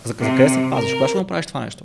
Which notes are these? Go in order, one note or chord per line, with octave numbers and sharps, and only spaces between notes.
C3
A#4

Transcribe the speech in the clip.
За, за къде се пазиш? Кога ще го направиш това нещо?